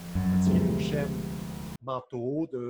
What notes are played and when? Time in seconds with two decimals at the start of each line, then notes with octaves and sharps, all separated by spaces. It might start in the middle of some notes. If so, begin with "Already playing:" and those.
Already playing: F2
0.15 F#2
0.46 D2 C3 F3 G#3 B3